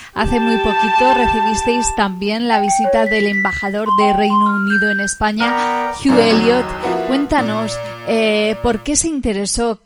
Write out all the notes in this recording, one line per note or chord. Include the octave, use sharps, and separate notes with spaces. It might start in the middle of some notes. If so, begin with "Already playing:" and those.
G4 A5
G5
G5
C#5
B6
B6
C6
G5
C6
F6
G6
B3 A#4 D5 G5 A#5
F#2 A#2 D3 A#3
F#1 D#2 F#3 G#6
F3 A#3 E4 F#4 B4
A#2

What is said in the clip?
Hace muy poquito recibisteis también la visita del embajador de Reino Unido en España, Hugh Elliot. Cuéntanos, eh, ¿por qué se interesó?